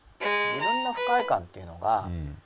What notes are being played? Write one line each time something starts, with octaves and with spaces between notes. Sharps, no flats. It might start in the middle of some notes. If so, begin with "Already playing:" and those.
G#3
A#5
B4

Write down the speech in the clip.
自分の不快感っていうのが、うん。